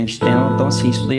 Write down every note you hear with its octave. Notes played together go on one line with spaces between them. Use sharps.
A2 F3 A3 D4 A4 B4